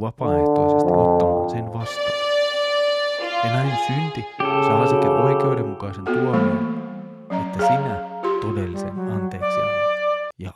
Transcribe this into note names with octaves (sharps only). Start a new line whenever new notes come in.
D3
F2
D5
F4
G#4
C#3 G4 A4
C#4 E4 F#4
B3 F#4 A4 F#5
E3 G3 A3 A#3 A4 B5
F#3 C#4 D#5 A#5
G#4 C#5 F5 A#5
F4 G4 C6
G3
F#3
D5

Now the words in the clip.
vapaaehtoisesti ottamaan sen vastaan. Ja näin synti saa sekä oikeudenmukaisen tuomion, että sinä todellisen anteeksiannon ja